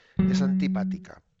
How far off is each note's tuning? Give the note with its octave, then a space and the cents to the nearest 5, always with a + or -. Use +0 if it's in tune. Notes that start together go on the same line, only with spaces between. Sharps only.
F#3 +30